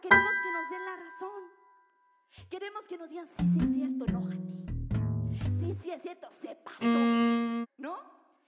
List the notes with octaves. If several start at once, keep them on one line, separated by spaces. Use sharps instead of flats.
B5 G6 B6
F3
B3 C4
E3 F#3
D#1
D#2 A2
G2 B3
A#3